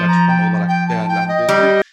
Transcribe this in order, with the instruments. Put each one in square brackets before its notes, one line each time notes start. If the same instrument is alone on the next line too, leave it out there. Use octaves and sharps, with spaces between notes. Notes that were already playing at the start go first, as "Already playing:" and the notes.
Already playing: [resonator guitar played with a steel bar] F3
[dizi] A#5
G5
G5
A5
G5
D#5
[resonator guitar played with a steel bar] G3